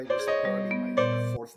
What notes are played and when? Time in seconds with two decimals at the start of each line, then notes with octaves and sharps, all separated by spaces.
0.10 C5 D5
0.19 G#4
0.27 C#5 D#5
0.45 G3
0.71 B3
0.97 A#2 C5 D5